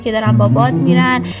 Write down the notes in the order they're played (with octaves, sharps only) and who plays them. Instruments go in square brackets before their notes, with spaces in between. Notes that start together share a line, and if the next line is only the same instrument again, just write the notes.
[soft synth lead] A#2
A#2
C3
C#3
E3
F3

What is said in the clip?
که دارن با باد میرن